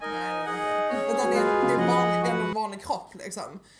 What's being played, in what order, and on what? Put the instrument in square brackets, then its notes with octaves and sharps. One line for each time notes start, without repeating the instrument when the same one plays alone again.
[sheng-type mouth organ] D#4 A#4 D#5 G#5
D#4 G#4 D#5 F#5
C#4 G#4 C#5
[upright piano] F#3
[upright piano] G#3 [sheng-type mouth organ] F4 G#4 B4 F5
[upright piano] F#3
C#3
[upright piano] F3 [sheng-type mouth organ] G#4 D#5 F#5
[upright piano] F#3 [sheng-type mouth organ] F#4 B4 F#5